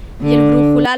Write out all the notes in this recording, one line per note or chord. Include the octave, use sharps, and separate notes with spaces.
D3